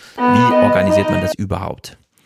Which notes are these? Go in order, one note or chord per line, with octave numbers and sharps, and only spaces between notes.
B3
D#5
D#4 D#5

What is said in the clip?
wie organisiert man das überhaupt?